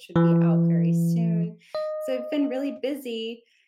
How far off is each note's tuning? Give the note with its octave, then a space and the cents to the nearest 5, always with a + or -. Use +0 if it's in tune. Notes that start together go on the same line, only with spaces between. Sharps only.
E3 +35
D#5 -15